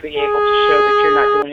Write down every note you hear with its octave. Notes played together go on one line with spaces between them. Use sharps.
G#4